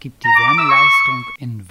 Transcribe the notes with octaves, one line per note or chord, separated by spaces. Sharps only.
A#5
D6
D6
E6
C#6